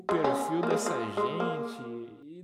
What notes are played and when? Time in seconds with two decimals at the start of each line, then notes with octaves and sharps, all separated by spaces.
0.09 G#3
0.24 C#4
0.63 A#3
0.70 G#3
0.86 F3
1.17 G#3
1.40 A#3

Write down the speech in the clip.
perfil dessa gente, e